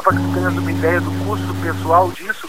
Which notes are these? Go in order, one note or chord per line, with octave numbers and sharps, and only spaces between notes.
G2 F3 C#4